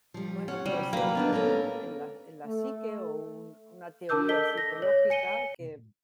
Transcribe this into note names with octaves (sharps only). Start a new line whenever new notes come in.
F3 G3
C#4 F#5
C3 F#3 G3
F#3 A#3 B4
B3 D4 D#4
C#4 A4 A#4
A3
D4 A#4 A5 D6 E6 G6
A4 D#5 B6 G7
A#6
C#5
G#5 C#7 D#7 G7